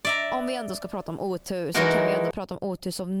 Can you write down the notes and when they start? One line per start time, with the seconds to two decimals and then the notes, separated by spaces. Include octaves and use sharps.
0.05 D5 E5 A#5
1.74 E3 G#3 D#4 F#4 A#4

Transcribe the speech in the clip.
Om vi ändå ska prata om otur så kan vi ändå prata om otur som